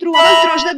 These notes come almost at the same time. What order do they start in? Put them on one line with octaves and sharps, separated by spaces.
B5 E5 A#5